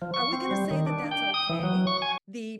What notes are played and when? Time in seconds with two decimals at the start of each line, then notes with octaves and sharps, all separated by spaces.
0.02 F3
0.14 C#6
0.33 C4
0.51 G3
0.71 D#3
0.87 D4
1.11 G5
1.34 D#6
1.49 E3
1.63 F#3
1.87 C#6
2.02 G#5